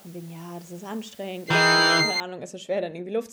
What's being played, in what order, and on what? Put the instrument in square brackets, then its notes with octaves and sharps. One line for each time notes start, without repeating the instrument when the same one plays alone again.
[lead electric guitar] E3 [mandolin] D#4 G#4 A#4 [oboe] G5 [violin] C7